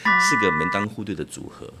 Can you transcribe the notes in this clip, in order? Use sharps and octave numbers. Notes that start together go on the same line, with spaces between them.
B5 D6 F#6 A6 B6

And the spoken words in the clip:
是个门当户对的组合。